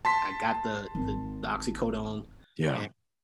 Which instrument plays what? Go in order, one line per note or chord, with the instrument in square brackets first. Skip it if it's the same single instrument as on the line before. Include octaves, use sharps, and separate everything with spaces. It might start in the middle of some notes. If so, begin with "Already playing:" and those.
[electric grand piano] A5 C6 B6
[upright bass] G#1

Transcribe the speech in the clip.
I got the, the, the oxycodone. Yeah.